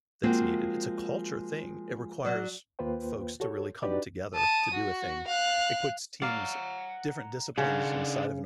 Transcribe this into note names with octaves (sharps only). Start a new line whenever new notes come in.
F3 G#3 A#3 C4 F4 F#4
F#3 F#4 D5
D#2 A#3 F4 B4 C5 G5
F#4 G4 A4 C#5
D4 D#4 F#4 G4 B4 D5
A5 D#6
F#4
F5 F#6
D5 F5 F#5 A#5
C#3 D4 D#4 F#5